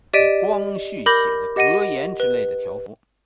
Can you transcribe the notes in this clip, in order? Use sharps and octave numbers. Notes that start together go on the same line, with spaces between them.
G4 D5 D#5 B6 D7 D#7
A#4 B5 D6 G6 A#6 F#7
G4 D#5 F#5 A#6 D#7
B4